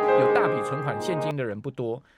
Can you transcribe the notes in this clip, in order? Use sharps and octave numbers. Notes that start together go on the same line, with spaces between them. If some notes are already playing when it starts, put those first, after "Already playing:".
Already playing: G2 D#3 G#3 G4 G#4
C5
A#2 G#3 D#4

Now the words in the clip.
有大笔存款现金的人不多。